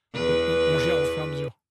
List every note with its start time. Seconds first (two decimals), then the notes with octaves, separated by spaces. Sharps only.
0.14 E2 B4